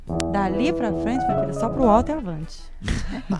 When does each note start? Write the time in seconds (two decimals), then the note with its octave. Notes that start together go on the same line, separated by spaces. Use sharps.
0.09 E2
0.49 E3
0.89 E2
1.15 F#5
1.29 C#3 E5
1.56 D#5
1.69 E2
1.83 E5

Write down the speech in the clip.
Dali pra frente, minha filha, só pro alto e avante.